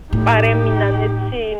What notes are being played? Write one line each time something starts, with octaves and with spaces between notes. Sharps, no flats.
A2 D#4 G4